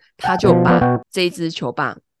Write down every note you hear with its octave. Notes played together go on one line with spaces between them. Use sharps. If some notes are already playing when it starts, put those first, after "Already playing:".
F#5 G5 A5
B2 F3
F3 B3 D5
B2 F#4 G5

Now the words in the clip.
他就把这一支球棒